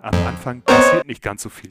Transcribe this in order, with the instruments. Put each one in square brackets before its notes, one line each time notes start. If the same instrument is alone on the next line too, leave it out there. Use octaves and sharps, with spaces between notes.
[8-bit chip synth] F2
[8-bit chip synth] B3 C4 A#4 [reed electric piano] C5 D#5 [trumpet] C#5